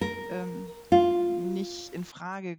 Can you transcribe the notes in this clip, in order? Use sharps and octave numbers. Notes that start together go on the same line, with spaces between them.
A#4
F4